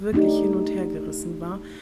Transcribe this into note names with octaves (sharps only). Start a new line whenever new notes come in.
A3 D4 D#4 G4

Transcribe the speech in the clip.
wirklich hin und her gerissen war.